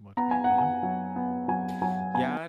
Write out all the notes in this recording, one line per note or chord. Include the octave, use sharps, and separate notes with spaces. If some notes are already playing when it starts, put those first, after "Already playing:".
B3 A#5
G#5
F#5
B3
G#5
F#3
B3
F#3 G#5
F#3 G#5
B3 G#5